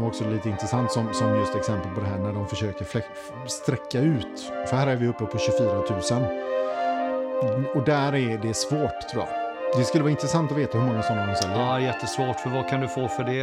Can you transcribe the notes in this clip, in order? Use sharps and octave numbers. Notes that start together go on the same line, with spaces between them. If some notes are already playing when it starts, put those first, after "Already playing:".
Already playing: A3 C4 D#4 A4
D5
D4 A4 D#5 G5
C5 D#5
C4 D#4 G4 C5 D#5
C5 D#5
C4 D#4 G4 D5
C5
D4 A4 C5
D5
D4 G4
D4 A4 C5 D#5
D5
A3 C4 D#4 G4
C4 G4 D5 F5
D4 F4 A4
C5
D4 F4 A4
D5
C4 G4
C5 D#5
C4 D#4 A4 D5 F5
C5 D#5
D4 G4 C5 D#5
C5 D#5
D4 G4 D#5 G5
D4 G4 C5 D#5
D5 F5
A#3 D#4 A4 D#5 G5
D5 F5
D4 F4 A4 C5 D#5
D5
D4 A4 C5 D#5
A3 C4 F4 C5 D#5
D5 F5
A3 D#4 G4
D#5 G5
D4 F4 A4 F5 A5
D#5 G5
A3 C4 F4 F5 A5
D4 A4 D#5 G5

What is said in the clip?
var också lite intressant som, som just exempel på det här när de försöker fläck, sträcka ut. För här är vi uppe på 24 000. Och där är det svårt tror jag. Det skulle vara intressant att veta hur många sådana de säljer. Ja, jättesvårt. För vad kan du få för det?